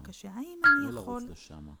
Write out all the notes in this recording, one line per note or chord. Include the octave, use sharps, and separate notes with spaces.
F6 G#6